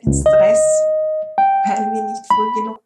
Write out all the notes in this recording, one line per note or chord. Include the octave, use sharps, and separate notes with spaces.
C#2
D#5
G5
B5